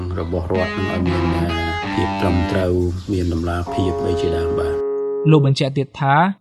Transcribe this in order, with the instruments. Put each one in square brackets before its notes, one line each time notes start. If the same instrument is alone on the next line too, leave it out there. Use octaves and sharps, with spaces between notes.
[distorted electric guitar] G#3
E3 F3
G#4
G2
[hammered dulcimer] C#3 F#3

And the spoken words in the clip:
របស់រដ្ឋនឹងឲ្យមានភាពត្រឹមត្រូវមានតម្លាភាពអីជាដើមបាទលោកបញ្ជាក់ទៀតថា